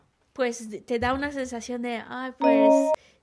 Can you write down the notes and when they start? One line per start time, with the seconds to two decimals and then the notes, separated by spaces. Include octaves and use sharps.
2.42 C#4 D#5 A#5